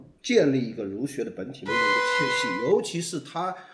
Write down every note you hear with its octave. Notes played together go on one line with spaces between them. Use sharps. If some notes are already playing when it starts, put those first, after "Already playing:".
B4 C6